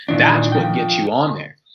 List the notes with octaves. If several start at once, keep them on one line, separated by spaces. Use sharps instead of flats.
A#2 D#3 E3 D4
F3 G5